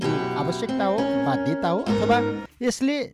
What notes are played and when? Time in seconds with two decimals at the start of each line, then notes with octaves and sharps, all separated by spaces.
0.01 F#2 B2 E4 G4 F#5
0.69 C4
0.98 C#4 A#4
1.86 G#2 B3 D#4 F4 A#4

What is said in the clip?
यो आवश्यकता हो बाध्यता हो अथवा यसले